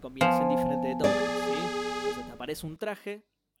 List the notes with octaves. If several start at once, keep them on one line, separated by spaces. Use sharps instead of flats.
F3 B3 G#5 A5
G#4 D5